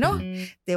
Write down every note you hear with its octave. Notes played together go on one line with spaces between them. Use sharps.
C#3
F2
F#3